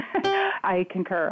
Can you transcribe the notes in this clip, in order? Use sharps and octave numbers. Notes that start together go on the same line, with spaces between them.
G4